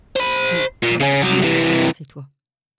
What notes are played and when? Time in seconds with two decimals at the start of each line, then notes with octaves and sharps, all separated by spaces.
0.16 C5 B5
0.83 A#2
1.01 C#3 C#4
1.22 C2 F#3
1.42 C3 E3